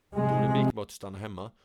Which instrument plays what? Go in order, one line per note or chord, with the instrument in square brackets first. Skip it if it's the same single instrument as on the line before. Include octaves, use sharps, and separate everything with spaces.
[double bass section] F2 C3 G#3